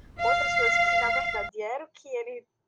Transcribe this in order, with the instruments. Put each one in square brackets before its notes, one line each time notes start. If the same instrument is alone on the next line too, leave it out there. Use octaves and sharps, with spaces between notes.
[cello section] F5